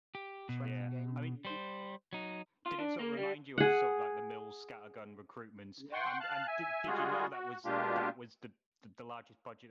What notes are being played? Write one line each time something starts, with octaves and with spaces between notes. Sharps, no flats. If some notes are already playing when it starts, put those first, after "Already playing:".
G4
B2
G3 C5
F#3 D#4
F4
D4
A#3
G3
G#4 F#5
F#5 G5 C6 C#6
F5 A5 F#6
E5 G#5
G3 G#3 F4 F#4 G#4
F#4
B2 G#3 A#3 D4 F4 G4